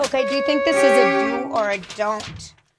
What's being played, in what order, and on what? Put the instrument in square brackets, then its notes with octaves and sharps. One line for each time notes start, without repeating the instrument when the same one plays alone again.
[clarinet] C#5
[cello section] C#4 G4